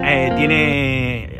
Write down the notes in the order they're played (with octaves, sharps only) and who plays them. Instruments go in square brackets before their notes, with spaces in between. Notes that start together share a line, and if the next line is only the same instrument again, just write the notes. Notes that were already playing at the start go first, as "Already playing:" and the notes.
Already playing: [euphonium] F3 [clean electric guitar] C4
[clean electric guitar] A#3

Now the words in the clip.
eh, tiene,